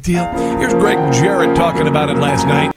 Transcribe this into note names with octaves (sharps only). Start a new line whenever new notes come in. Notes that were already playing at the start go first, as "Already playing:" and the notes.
E2 F5
C#3 F3 A#3
E2
C#3 F3 A#3
E2 F#5
G5
C#3 F3 A#3
E2 G5
C#3 F3 A#3
F2 G#5
C#3 F#3 A#3
F2
C#3 F#3 A#3
F2 G#5
A#5
C#3 F#3 A#3 G#5
G5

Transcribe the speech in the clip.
deal. Here's Greg Jarrett talking about it last night.